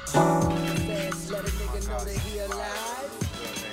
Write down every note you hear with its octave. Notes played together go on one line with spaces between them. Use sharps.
E3 F#3 C#4 D4